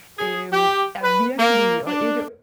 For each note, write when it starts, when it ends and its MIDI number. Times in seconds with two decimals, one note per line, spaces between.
0.19 0.41 68
0.53 0.86 67
1.02 1.26 71
1.38 1.77 58
1.87 2.25 62